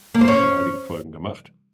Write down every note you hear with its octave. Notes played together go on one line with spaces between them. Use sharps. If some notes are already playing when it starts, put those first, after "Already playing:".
A#3
C5
C#4